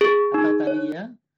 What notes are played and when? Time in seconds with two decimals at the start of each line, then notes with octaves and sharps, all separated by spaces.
0.01 G#4
0.34 D#4
0.67 C#5